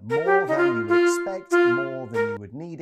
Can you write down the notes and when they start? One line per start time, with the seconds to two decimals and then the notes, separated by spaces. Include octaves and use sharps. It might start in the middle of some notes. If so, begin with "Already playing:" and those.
0.10 A#4
0.25 G4
0.47 D#4
0.57 F4
0.88 F4
1.51 F4
2.14 A#4